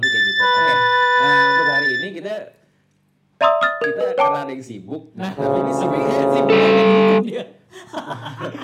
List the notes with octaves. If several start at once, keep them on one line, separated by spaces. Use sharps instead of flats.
A6
B4
D5 E5 A#5 C6 D#6 E6
D#6 F6 A6
A#4 G#6
B4
C#5 G5 A5 D6
A1 D2 C#3
G3 A4